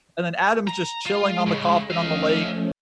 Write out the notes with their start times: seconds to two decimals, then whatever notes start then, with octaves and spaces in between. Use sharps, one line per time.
0.67 A#5
1.06 G#3 F4
1.47 A2 C#3
1.91 F3 A3 C#4 D#5 F5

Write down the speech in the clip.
And then Adam's just chilling on the coffin on the lake.